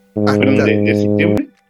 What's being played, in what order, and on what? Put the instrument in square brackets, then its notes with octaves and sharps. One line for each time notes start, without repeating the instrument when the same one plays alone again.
[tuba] G#2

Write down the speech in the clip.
¿Perdón, de, septiembre?